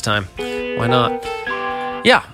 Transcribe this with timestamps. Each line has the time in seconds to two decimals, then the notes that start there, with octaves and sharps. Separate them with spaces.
0.39 B3 G#4
0.89 A#4 G5
1.25 A4
1.47 B3 G4 C6 G#6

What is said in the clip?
time. Why not? Yeah,